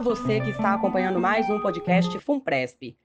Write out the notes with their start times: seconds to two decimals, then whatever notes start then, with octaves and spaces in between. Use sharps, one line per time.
0.10 B3
0.25 C3
0.40 D5
0.59 A3
0.84 B3
0.99 G4
1.17 A#3
1.37 G5
1.51 G#4
1.87 F3
2.04 G#4